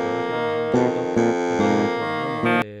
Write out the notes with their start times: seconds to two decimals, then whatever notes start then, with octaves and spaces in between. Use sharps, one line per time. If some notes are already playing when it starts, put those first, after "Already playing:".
Already playing: F2 A#3
0.32 D#3
0.74 F2 B2
1.16 F2 A#2
1.58 G#2 A#3
2.02 D#3
2.43 A#2 F3